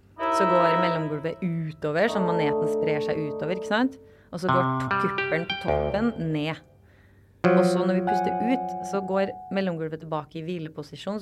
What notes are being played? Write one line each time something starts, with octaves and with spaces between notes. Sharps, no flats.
D#2 D#4 E4
D3 A3 D#4
C3
G3
G4
G5
D2
F3 F#3
F#5 G#5